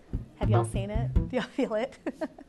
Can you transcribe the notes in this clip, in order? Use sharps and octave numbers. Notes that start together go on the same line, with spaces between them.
A2
A2
A#2
A#2
C3
E3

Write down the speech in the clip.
have y'all seen it? Do y'all feel it?